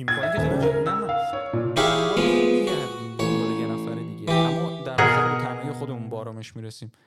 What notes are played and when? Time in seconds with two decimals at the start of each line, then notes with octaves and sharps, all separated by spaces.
0.08 G#6
0.23 E5
0.37 D#1
0.51 C#3
0.62 A#4
0.87 E6
1.09 F5
1.33 C#5
1.53 A#2
1.77 D#4 E4 G4 G#4 C#5 F5
2.17 F3 G#3 B3
2.67 F#4
3.19 A1 C#5
4.28 E3 G4
4.98 B2 G#4 A#4 F#5